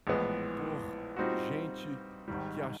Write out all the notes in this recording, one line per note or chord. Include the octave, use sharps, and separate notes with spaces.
A#1 A2 E3 G#3 B3
A#2 G3 C4 D#4 F#4
G#1 G#2 D#3 G3